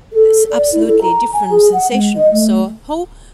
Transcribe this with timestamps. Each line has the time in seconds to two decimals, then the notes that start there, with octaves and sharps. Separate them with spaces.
0.13 A4
0.51 D5
0.73 E4
0.85 A4
1.02 A#5
1.33 G#5
1.50 G#4
1.73 F#5
1.91 G#3
2.15 D#5
2.31 A3